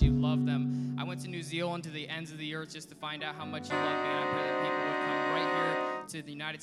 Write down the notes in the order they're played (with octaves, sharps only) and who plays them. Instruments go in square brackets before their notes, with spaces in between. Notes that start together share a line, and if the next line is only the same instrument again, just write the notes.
[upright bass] C#3 B3
[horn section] C4 D4 D#4 F#4 C5 D#5